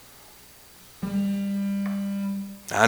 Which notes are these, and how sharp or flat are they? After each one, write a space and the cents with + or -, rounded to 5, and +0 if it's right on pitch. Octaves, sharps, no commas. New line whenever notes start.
G3 +25